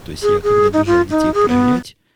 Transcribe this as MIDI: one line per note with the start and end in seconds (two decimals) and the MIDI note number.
0.22 0.36 68
0.43 0.67 68
0.73 0.81 63
0.87 1.02 65
1.10 1.32 63
1.34 1.46 68
1.49 1.72 59